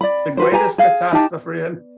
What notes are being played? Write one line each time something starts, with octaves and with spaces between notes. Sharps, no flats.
D5 B5
F#4 B4 C5
G4 B4 G#5 A#5
G#4 F5
D#4 G4 A5